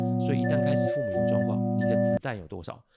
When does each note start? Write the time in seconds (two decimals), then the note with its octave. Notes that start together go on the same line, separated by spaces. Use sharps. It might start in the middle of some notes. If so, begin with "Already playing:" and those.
Already playing: A#2 F#3 B3
0.44 D5
1.13 A#2 G3 B3
1.81 D5